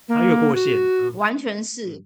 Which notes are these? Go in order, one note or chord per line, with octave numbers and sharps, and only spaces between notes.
A#3
F#4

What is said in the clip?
他越过线，嗯、完全是。